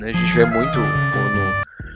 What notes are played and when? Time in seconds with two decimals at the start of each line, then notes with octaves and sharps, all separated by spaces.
0.14 F3 G#4
0.34 E3
0.40 F5
0.51 E5
0.63 D#5
0.74 D3 D5
0.94 C#3
1.14 C3
1.34 G2